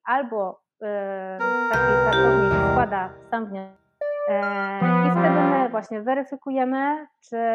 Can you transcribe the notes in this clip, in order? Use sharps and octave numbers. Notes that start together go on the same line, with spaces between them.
B3 A#4
C2 B3 B4 G6
C3 C#4 E4 G4
E2 G#3 C4 D5
D5
F6
F3 B3
G3 C4 F4